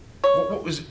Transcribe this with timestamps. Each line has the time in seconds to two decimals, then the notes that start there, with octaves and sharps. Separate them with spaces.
0.24 C#5